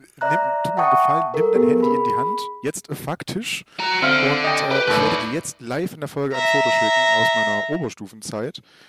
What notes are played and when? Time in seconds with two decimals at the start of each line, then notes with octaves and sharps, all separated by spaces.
0.21 D5 E5 A#5 F#6
0.77 E5 F#5 G5 A5 C#6 D#6
1.34 A4 A#4
1.55 B3 G4 G#4 A#4
1.80 G#4 B5
3.80 F#4 A#5
4.02 D3 C4 E5 F5
4.44 D#5 G5
4.71 G4 B4
4.88 D#2 A2 B4 D5
6.33 E5 A#5